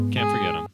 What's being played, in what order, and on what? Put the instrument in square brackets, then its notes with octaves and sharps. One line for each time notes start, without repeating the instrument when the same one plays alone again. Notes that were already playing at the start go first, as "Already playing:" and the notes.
Already playing: [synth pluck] G#2 G#3 B3
[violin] G#4